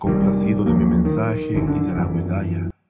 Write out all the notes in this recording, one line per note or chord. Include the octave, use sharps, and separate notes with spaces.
F1 D#3 G3
D2 F3 F#3 A#3
D#3
F#1 F#2 D3 E3
D3
F#2 E3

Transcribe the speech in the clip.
complacido de mi mensaje y de la wilaya,